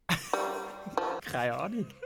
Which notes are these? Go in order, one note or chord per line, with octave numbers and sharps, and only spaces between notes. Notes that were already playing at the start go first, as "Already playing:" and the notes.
G3
F3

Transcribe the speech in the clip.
Keine Ahnung.